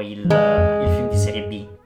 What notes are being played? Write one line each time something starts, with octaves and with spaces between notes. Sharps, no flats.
F3
D#3 G#3
F2
F2
G2